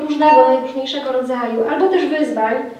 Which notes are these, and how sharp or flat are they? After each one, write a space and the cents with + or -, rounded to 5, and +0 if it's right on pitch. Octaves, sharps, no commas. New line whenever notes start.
A#5 -35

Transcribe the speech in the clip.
różnego, najróżniejszego rodzaju, albo też wyzwań,